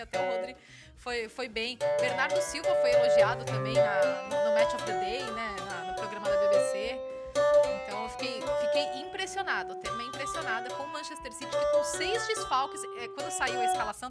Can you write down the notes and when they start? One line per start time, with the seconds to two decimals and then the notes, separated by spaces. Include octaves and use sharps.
0.14 F#3
1.81 D3
1.99 E3
2.08 F#3
2.30 D3
2.36 E3
2.64 D3
2.92 D3
3.19 C3
3.47 C3
3.75 D3
4.02 C4
4.31 D4
4.59 E4
4.79 E4
4.87 F#4
5.20 A4
5.27 G4
5.58 G4
5.70 F#4
5.97 E4
6.25 D4
6.53 C4
7.35 D4
7.54 D4
7.63 C4
7.91 B3
8.19 C4
8.41 E4
8.47 D4
8.75 F#4
9.85 G4
10.13 G4
10.34 G4
10.41 F#4
10.69 E4
11.41 E4
11.53 D4
11.73 E4
11.94 F#4
12.15 A4
12.36 G4
13.20 F#4
13.47 F#4
13.74 E4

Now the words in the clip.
até o Rodri foi, foi bem. Bernardo Silva foi elogiado também na, no, no Match of the Day, né? Na, no programa da BBC. Então eu fiquei, fiquei impressionado, terminei impressionada com o Manchester City, que com seis desfalques. É, quando saiu a escalação,